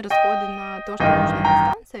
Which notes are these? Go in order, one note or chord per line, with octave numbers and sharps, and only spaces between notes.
D#5 G5
A1 G2 D#3 D#5 G5
G5 A#5